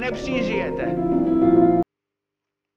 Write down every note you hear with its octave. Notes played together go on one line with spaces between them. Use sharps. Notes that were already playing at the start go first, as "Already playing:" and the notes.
Already playing: D2
D5
D3 F3
C5
D2 A#4
D3 F3 F4
E4
C2 D4
E4
A#2 F3 F4
F4